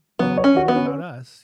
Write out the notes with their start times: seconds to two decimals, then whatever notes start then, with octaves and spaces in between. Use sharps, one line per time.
0.19 F#3 B3
0.37 C#5
0.44 C#4
0.57 F#4
0.68 B3
0.75 C#4